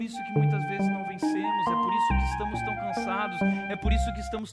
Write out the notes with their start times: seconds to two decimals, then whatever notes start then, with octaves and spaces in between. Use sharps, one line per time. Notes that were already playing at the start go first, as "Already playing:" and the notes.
Already playing: A#3
0.14 G5
0.36 D3
0.79 G3
1.22 D#4 G#5
1.44 A#5
1.66 A#3 C6
1.89 A#5
2.10 C2 G5
2.31 G#5
2.43 G#5
2.54 A#2 G5
2.76 F5
2.90 G#5
2.97 A#3 G5
3.41 G3
3.85 C2 F5